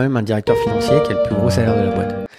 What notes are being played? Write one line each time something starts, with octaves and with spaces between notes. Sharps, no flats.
A#4
A#3
D5
F#2
A#3
G2